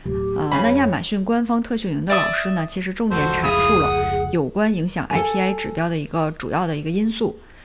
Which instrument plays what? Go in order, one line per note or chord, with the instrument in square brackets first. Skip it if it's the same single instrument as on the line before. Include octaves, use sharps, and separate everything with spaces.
[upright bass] D1 [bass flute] G4
[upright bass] F#2 [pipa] C#3 C#4 B5 [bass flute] C#5
[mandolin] D5 E5 D#6
[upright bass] F1 C#2 [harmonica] F#4 A4 C5
[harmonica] E4 F5 B5 [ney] G#4 [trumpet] D#6
[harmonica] F#5
[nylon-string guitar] A4 G#5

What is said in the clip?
呃，那亚马逊官方特训营的老师呢，其实重点阐述了 有关影响 IPI 指标的一个主要的一个因素。